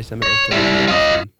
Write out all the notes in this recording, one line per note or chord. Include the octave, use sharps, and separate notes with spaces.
C#5
G3 E4
F4 D#5